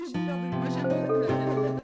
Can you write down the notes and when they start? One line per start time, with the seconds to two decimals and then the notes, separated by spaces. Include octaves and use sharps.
0.14 F3
0.52 C3
0.84 C5
0.90 D#4 C#5
1.09 A4
1.28 C3 G4
1.47 G4
1.57 G#4